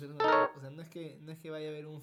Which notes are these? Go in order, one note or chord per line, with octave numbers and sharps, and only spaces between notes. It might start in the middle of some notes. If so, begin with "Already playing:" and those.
D#4 A4 A#4 C#5